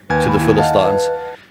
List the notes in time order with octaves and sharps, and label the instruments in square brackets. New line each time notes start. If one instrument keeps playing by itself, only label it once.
[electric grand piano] D#2 G#5 G#6 [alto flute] B4
[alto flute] B5
E4
[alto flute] D#5 [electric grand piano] F5 F#5 A5
[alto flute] B4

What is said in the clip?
to the Philistines.